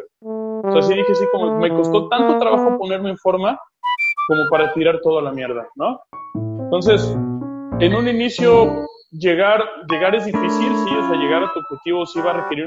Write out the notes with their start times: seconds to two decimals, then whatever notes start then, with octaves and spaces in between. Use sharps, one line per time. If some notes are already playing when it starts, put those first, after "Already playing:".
0.25 A3
0.64 G3
0.97 B4
1.39 A3
1.68 E3
2.17 A#3
2.51 B3
3.84 B5
3.98 D7
4.18 D6
4.31 F6
4.52 G5
6.13 C#6
6.35 A2
6.59 C4
6.85 A#1
7.14 B2
7.41 C#4
7.72 A#1
7.91 A#6
8.38 F3
8.52 C2
8.64 D4
9.90 D#5 G#5 C#6
10.34 A3 D4 E4 A#4 C#5
10.91 C#4 F4
11.45 E6
12.15 G3 F#4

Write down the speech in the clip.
O sea, sí dije así como, me costó tanto trabajo ponerme en forma como para tirar toda la mierda, ¿no? Entonces, en un inicio, llegar, llegar es difícil, sí, o sea, llegar a tu objetivo sí va a requerir